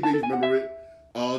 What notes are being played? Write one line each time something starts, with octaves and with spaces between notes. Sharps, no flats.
A5
A4
G#5
F#5
E5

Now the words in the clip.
babies remember it. Uh,